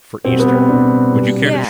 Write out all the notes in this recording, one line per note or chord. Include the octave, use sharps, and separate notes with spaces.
B2 G3 C4
B3
C4
B2 G3 D4
B2 G3